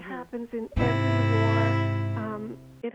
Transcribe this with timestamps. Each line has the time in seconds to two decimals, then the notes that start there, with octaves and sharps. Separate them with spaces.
0.77 G#2 C3 E4